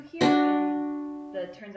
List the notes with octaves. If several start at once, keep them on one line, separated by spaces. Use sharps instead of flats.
D4 F#4